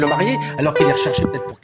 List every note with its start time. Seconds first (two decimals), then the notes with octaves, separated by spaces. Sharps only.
0.02 D3 A#5
0.75 G4 B4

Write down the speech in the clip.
le marier alors qu'il est recherché peut-être pour